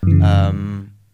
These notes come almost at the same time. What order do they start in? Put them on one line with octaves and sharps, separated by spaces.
F#2 E3 C#3